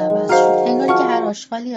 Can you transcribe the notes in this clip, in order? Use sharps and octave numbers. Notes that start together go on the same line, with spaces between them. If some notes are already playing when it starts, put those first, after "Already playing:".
Already playing: D#3
G#3
F#3 C5 F5 A#5 F6
F3 F#5 C#6 F6